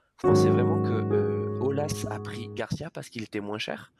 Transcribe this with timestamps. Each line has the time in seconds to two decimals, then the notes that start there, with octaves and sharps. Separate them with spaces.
0.23 G#2 D#3 F#3 C#4 F#4
1.10 G#4